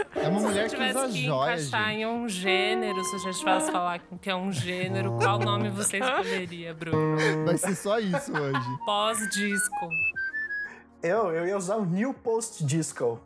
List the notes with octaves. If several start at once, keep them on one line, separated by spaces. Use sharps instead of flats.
D4 D#4 F#4 G4 A4 E5
F#4
C6
D#4
A#2
D#3
C6
B5
A#5
D6
G6
G#6
F#6
G#5
E7
G6
A6
G#6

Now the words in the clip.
É uma Se mulher que usa que joias, encaixar gente. em um gênero, se eu já tivesse falar que é um gênero, qual nome você escolheria, Bruno? Vai ser só isso hoje. Pós-disco. Eu, eu ia usar o New Post Disco.